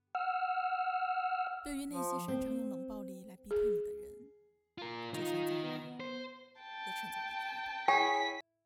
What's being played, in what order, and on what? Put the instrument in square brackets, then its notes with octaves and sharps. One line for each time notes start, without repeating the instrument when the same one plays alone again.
[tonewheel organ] F#5 E6 F6
[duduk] F3
[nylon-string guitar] C4
[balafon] G#4
[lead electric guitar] F4 A#4
[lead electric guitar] D#3 D#4 [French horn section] F4
[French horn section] B3
[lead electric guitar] C5
[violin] G5 A5
[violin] E4 B6 [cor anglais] G#4 [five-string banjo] C#5 [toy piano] G5